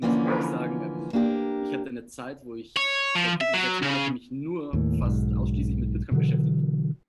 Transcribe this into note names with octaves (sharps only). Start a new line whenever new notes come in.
D3 E3 F3 A#3 C4 C#4
A#3 D4 G4 A#4
C#5
F3
E5
F#3
C#3
D#2 A2
B1 G#2
B2 D3 E3 F#3